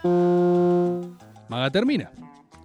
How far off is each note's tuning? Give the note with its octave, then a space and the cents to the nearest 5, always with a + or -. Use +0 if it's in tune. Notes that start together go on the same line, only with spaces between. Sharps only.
F3 +15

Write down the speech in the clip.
Maga termina.